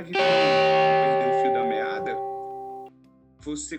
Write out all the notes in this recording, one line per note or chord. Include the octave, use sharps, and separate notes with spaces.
G4 C#5